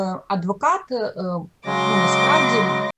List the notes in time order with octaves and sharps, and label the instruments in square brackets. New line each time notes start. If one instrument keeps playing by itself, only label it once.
[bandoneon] C#3 F#3 G#3 [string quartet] C6 D6 A#6